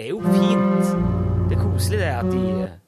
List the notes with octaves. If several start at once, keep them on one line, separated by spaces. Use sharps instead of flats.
F3 G3
A#1 F#2
F#3